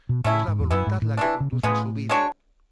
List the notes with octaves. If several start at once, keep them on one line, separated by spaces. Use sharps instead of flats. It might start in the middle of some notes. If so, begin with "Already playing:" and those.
B2
A2 A3 C#4 E4
G#2
E2
F#2 E3 B3 E4
G#2
A2
E3 A3 D4
C#3
B2
A2 C#3 G#3 B3
G#3 D4 F#4 C#5